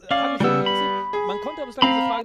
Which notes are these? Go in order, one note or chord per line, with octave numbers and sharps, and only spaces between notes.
C#4 D5 F5
C#3 G3 B3 E6
B5
G#4
C4 F5 A#5 B5